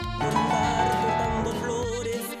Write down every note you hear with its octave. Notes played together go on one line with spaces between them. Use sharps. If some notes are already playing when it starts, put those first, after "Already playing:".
E2 D3 A3 F#5 A5
G#5 B5
F#5 A5
E2 B2 F#3 F#5 A5
A5
E5 G#5
F#2 C#3 E3 B3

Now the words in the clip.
Por andar cortando flores